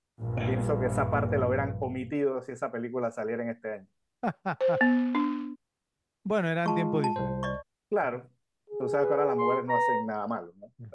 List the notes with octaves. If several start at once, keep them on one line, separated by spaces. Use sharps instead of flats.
A#1 G2
C5
B3
D4
G#3 F4 A5 C#6
A5
C2 C5
D5 D#5 C#6
G#4
B4
C6
B4 A#5